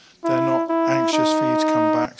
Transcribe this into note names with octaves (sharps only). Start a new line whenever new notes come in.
E4
E4
D#4